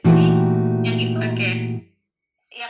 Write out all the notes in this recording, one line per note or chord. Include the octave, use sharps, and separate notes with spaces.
A#2 E3 A3 D#4 F#4 G4